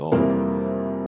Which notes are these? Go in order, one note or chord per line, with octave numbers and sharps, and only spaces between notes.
F2 C3 E3 G3 A#3 A#4